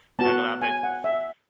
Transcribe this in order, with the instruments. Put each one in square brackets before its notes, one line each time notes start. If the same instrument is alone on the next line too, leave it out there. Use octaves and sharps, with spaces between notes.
[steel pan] B3 F#4 A5
G#5
F#5
E5